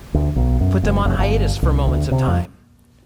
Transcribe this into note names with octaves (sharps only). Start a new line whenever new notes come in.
D2
B1
F#2
F#1
F1
G1
C2
D2
C3
F2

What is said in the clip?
put them on hiatus for moments of time,